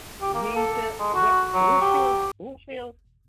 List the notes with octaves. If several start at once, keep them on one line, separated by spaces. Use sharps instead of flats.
G4
A#3
A4
G#3
F#4
F#3
G4